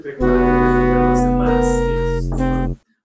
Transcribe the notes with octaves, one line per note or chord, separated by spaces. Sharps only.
F1 B3 F#4
A#4
C4